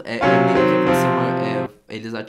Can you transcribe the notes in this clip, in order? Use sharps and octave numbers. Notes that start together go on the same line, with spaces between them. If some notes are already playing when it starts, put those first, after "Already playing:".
C3 F#3 C#4 F4
D#3 F#3 C4
C3 F3 C4